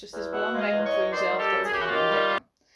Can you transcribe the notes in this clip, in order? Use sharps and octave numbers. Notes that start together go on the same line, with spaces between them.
E2
B2 E5 F#5
G#3
D#5 F5
E2
C#5 D#5
E2
D#3 C5 D5
G3
G4 A4
F#2
G#4
F#2 G4
F#4
D#3 F4 G4
G3